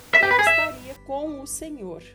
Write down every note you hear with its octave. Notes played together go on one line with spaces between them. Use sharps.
E5
G4
B4
G#4
E5